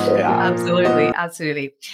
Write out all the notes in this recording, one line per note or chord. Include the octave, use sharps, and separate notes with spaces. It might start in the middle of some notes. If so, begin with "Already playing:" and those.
Already playing: G#2 F3 B3 D#5
A#2 F3 A#3
A#2 F3 B3 D#5